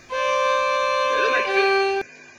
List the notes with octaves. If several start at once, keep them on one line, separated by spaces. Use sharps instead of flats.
C5 D5
G4